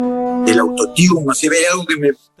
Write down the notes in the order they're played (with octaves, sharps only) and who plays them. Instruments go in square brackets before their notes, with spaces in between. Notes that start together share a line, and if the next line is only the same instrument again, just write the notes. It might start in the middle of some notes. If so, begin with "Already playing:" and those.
Already playing: [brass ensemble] B3